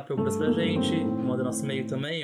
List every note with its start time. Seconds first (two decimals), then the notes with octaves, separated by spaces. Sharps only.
0.17 G2 A3
0.39 D#3
0.47 A#3
0.62 G2
0.76 C4
0.83 D#3
1.05 A2
1.27 A2
1.49 A2
1.71 A2